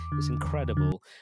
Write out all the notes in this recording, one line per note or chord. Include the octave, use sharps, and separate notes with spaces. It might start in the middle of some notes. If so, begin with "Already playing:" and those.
Already playing: E2 D6
D3
E2
D3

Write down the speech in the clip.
It's incredible.